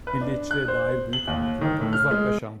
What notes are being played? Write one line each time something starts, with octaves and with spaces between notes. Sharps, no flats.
B4
D4
F#6
C5
F#7
D#2
D#3
A2
F6
G#3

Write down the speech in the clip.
milliyetçiliğe dair büyük anlatılardan uzaklaşan